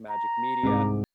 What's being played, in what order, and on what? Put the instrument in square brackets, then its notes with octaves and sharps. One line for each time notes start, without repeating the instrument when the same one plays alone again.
[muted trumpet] A#5
[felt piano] C2 G#2 D6